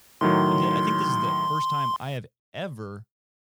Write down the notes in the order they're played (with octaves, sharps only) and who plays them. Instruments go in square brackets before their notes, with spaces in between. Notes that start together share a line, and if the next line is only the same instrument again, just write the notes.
[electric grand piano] A2 D#3 F#3 [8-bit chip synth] C6